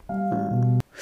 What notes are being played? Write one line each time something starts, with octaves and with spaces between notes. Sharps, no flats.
G3 F5
B2